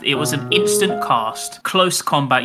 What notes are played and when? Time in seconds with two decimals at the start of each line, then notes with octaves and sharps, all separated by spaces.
0.15 B2
0.51 G#3
0.90 F5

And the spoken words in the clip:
It was an instant cast, close combat.